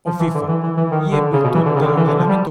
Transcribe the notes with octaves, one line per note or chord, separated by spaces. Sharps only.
F3
E3
D3
E3
E3
E3
D#3
D3
C#3
B2
E3
D3
C#3
D#3
D3
E3
D3
F3
G3